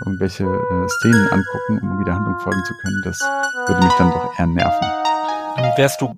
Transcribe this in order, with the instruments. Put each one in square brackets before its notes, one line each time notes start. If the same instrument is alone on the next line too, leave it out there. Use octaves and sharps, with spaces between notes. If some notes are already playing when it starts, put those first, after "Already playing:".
Already playing: [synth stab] F#6
[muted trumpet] B4
[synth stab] F6
F#6
[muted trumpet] A#4 [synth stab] G#6
[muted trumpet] B4
F4
[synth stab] G#6
F#6
[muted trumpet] C#4 [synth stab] F#6
[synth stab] F#6
[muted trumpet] B3
[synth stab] F#6
A#5
B5
[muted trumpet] D#4 [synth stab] F5
[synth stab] F#5
A#5
G#5
D#5
F5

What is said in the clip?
irgendwelche äh, Szenen angucken, um irgendwie der Handlung folgen zu können, das würde mich dann doch eher nerven. Dann wärst du